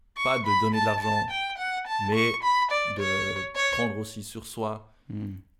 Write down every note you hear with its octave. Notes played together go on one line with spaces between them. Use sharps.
C#6
B5
A5
A5
G5
F#5
A5
C#6
B5
D5
C#5
C#5